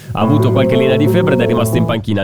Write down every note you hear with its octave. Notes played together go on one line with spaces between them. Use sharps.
A2
F#3
C4
A3
A2
F#3
C4
A3
A2
E3